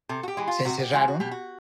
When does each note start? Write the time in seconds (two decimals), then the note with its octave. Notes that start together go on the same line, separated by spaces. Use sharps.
0.09 C3 A4
0.23 F#4
0.28 G4
0.37 E3 G#3
0.48 F4
0.65 C3 F#4
0.80 G4
0.93 E3 G#3 F#4
1.08 F#4
1.20 B2 G4
1.31 F#4